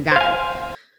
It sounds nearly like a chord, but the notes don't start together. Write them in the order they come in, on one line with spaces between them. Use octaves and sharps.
C5 F5 G#5